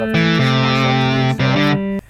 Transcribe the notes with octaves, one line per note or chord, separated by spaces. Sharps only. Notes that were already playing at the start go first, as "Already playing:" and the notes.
Already playing: A3
E3
C3
C3 G3
D3